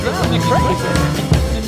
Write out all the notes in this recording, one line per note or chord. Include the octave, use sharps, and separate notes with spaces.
E3
B5
G#2 D4
B4 F6 G#6
C#6